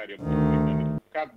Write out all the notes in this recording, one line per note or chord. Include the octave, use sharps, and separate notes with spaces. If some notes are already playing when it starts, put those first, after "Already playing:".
D2 D#3